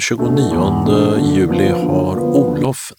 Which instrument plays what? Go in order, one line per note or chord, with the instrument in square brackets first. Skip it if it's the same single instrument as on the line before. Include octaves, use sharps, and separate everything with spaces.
[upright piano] B2 A3 D4
E2
B2 A3 D4
D3
F3 B3
D3
F3 B3
D3